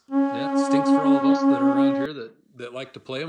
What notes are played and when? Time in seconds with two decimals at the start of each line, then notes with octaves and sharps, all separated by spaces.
0.11 C#4
1.76 C#4